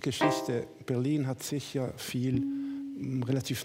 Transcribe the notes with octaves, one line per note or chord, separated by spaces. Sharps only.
D#4 E4 G4 C5
C#4